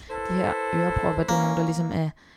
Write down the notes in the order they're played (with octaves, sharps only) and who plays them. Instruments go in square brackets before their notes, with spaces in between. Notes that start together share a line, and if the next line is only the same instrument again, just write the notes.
[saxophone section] E4 B4 C5 [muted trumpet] A4
[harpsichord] A#3 [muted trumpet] C#4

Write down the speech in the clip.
De her ørepropper, det er nogle, der ligesom er